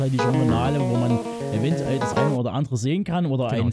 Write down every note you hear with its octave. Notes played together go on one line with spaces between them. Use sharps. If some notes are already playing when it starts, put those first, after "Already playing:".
A#3 G#4 B4
D#3
E2
A#3
F#3
E4
A#3
A#3
C#3
E3
C#3
A#3
G#3 G#4 B4
G#3 A#4 C#5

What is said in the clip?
halt die Genre-Nale, wo man eventuell das eine oder andere sehen kann oder genau, ein